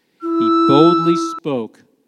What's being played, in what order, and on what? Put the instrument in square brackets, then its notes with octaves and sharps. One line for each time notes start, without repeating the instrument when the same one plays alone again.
[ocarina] E4 [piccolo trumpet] E6